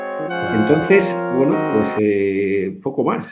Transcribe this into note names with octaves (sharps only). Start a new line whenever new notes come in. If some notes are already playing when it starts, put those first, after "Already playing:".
Already playing: G#3 C4 F#4 C#5
D#3
F3 G#3 C#4 F4 C5 F#5
F3
F3
F3 C4 F4 A#4 C#5
D#3 G#3 C4 F#4 A#4 D#5
C#3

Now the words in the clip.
Entonces, bueno, pues eh, poco más.